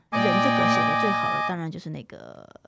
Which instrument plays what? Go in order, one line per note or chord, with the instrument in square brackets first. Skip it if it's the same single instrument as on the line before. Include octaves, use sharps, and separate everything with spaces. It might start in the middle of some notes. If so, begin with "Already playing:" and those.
[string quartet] A#2 D5 G5 [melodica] D#5 G#5 D6